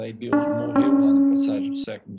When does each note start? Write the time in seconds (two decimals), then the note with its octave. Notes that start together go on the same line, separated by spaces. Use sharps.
0.33 D4
0.76 C#4